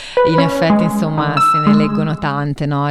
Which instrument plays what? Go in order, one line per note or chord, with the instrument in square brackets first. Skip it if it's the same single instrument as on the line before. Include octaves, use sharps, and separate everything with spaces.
[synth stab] B4
C#4
G#3
D#3
E6
G#3